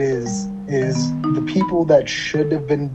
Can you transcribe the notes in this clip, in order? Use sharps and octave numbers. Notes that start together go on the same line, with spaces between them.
A#4
G3
D#3
B3
D#4
B5
A4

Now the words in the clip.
is is the people that should have been